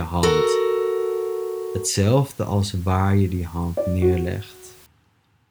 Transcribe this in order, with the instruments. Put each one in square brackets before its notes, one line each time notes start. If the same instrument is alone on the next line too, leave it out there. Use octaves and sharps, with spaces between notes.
[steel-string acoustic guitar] F#4 A4 A#4
[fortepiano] D5
F#4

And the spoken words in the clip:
hand. Hetzelfde als waar je die hand neerlegt.